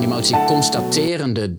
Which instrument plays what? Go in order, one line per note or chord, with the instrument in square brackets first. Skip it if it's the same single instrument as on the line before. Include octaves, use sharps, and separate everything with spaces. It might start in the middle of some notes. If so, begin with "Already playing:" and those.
Already playing: [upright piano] G2 F#3 A3 E4 G4
[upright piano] D3 A3 E4 [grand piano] F#5 A5
[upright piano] B2 F#3 B3 F#4 A4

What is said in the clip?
die motie constaterende